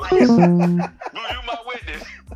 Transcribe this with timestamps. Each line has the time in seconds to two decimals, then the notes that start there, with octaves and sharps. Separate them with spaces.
0.12 F#4
0.20 B3
0.29 A#3
0.38 F3